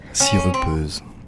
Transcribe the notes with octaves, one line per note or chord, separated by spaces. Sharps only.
C#4
C4